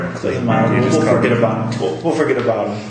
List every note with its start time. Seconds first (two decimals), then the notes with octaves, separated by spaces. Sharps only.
0.48 A#2 C#3 F3 G#3 D4 D#4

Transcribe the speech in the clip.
him clean? Doesn't matter. Do you We'll, just we'll call forget him, about him. We'll, we'll forget about him.